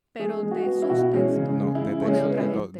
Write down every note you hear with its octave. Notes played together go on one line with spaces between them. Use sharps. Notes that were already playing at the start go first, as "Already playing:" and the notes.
G#3 G#4
G#3
F#4
B3
E4
B2 F#4
E4
G#3 C#4
C#3
G#3
E4
C#3
G#3 C#4
B3
E4